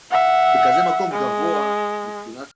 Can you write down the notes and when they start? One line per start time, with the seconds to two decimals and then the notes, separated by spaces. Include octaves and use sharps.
0.11 E5 F#5
1.11 G#3